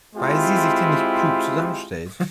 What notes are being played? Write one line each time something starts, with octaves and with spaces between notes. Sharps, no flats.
G#3 C4 E4 F4 G4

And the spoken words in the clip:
Weil sie sich den nicht klug zusammenstellt.